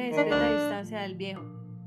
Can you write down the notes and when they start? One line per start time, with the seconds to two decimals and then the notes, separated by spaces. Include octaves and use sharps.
0.09 D#3
0.16 D4
0.30 D2 D4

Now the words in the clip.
discreta distancia del viejo,